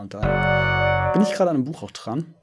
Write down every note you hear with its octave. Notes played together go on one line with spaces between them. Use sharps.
F#1 F#3 D5 F#5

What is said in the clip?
Und da bin ich gerade an einem Buch auch dran.